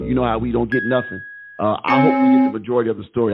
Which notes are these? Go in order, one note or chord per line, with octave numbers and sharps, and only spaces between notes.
B1
G#6
C4 C#5 G#5 C#7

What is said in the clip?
You know how we don't get nothing. Uh, I hope we get the majority of the story.